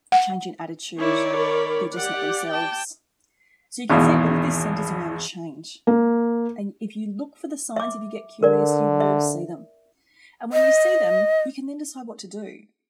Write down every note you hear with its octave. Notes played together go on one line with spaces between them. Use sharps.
F#5
D#3 E4 C#5 D5
A#4 B5
G4 D5 F#5
G5 A5
G#1 E2 B2 E4 F5
A#3
E5 D6
D3 A#4 D5
E5
D#5